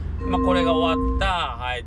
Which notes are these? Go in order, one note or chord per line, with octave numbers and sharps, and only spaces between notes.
C4 A#4 C6